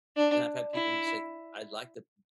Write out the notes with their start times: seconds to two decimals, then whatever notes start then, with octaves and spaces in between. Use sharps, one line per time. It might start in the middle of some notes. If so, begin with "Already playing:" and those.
0.16 D4
0.74 E4